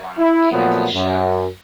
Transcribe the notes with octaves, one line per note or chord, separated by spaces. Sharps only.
E4
A#2 F3 F#3 A3 B3
F#2